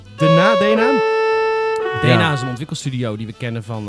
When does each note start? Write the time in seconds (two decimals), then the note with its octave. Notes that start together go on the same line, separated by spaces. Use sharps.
0.20 C#5
0.78 A4
1.82 F#4